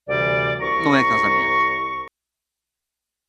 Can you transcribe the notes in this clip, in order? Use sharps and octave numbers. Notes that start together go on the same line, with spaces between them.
D2 C3 E3 G3 D5
C2 A#5 C#6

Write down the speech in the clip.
Não é casamento.